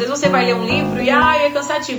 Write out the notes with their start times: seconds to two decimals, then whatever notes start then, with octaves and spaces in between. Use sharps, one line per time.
0.24 F#3
0.70 G#1
1.00 B3
1.22 B5